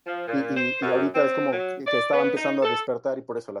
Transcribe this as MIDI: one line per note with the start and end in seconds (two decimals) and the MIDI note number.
0.07 0.25 53
0.27 0.52 46
0.56 0.79 72
0.82 1.06 42
1.14 1.48 60
1.51 1.74 54
1.86 2.06 74
2.13 2.34 59
2.35 2.54 63
2.62 2.80 69